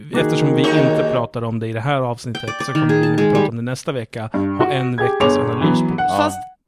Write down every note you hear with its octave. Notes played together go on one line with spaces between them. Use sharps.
D#3 A#3 F#4 G#4
D#2 D#4 C#5
G5
D5
D5
D#3
G#4
A5
G#3
G3
G2
F#4
G4 G#4 G#6
G1 B3 G#4 C#5 D6 F7
E3 F#3 B3
F#5